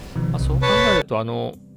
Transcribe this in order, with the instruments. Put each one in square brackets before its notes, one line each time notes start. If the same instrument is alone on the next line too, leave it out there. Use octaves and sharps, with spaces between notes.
[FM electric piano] B2 D#3 F3
B1 C3
[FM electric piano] B2 [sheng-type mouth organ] B4 C#5 A5
[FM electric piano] G1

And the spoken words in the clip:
あ、そう考えるとあの